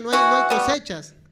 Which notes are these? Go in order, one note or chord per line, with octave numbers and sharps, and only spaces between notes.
E3 F#4
G3 B3